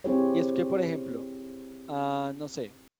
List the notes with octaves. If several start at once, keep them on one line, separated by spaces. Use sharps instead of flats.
C4 E4 G4 G#4 C5 C#5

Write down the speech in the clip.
y es que por ejemplo, uh, no sé,